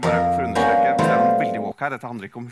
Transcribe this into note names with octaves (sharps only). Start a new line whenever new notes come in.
F2 A#4
G3 A#3 B3 C#4 F#4
F#3 G3 A3 B3 C4 F4